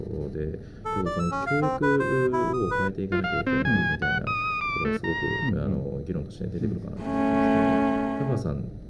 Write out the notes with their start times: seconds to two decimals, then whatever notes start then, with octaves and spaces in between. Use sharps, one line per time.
0.85 A4
1.06 D5
1.19 E6
1.31 C#4
1.47 F5
1.62 C4
1.82 B4
2.00 C5
2.33 E4
2.54 D#6
2.71 B4
3.12 F4
3.24 F5
3.47 C4
3.65 G#5
4.02 F#5
4.27 D#6
4.61 D6
4.85 A3
5.04 A#5
7.02 A3 C#4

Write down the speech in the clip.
ろで、うん、結構その教育を変えていかなきゃいけないみたいなところはすごく、あの議論として出てくるかなと思ってるんですけど田川さん